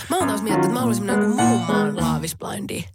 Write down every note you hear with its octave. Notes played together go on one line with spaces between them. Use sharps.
F#2
D#3 F#3 C#4 F4
A#2
G#3 B3
A#2 F#5
G#3 B3
D#2